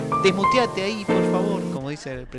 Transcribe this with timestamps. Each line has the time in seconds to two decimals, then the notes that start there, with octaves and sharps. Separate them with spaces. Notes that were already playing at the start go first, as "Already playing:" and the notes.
Already playing: C3 D#3 A3 C4
0.12 D6
0.44 C6
1.08 F3 A#3 D#4 A4 C5